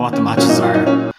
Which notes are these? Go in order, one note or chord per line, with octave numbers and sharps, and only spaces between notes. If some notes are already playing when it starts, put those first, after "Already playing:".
Already playing: D#3 A#3
C#4
A#2 F#3 A#3 C#4
D#4
F4
D#4
C#4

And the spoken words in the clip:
what the matches are,